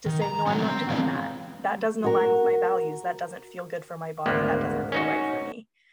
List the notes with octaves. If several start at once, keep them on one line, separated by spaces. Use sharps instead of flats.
D#3
A#5
D3 D#3 F#3 G#3 C#4
C4
E3 G#3 B3 C#4 D4 F4
F#4 A#4
G#1 D2 A#3 B3
C#4 D#4 F#4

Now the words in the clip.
to say, no, I'm not doing that. That doesn't mm-hmm. align with my values. That doesn't feel good for my body. That doesn't feel right for me.